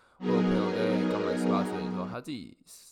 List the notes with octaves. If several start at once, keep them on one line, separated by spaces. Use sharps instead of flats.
F#3 B3 D#4 G#4 A#4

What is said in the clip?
我有朋友在刚满十八岁的时候，他自己。